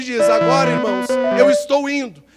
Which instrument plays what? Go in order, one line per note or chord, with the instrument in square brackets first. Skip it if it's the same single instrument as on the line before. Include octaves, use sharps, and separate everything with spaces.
[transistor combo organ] E4 [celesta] D5
[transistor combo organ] E3
B3
B3
[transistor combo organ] B3 [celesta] C5
[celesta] E5
[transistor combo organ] G3
[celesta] D5